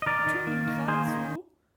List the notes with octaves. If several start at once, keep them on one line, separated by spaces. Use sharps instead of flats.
D#5
D#3 A#4 D5
D#3
A#3
D#3
A#3 G#4 C5
D#3